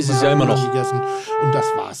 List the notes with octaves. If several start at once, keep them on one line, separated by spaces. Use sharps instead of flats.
G4
G4
A4